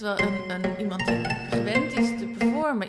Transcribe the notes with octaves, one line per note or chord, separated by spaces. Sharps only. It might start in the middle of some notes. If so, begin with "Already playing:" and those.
F#3 C6
F#3
A#5
A#2 A5
F#5
A5
A#2
C5
A#3
A#3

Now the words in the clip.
wel een, een, iemand die gewend is te performen.